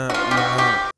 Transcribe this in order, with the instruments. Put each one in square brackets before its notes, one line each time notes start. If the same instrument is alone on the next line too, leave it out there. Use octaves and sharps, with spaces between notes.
[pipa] F#4
F4
G4
F#4
G4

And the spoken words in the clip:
مع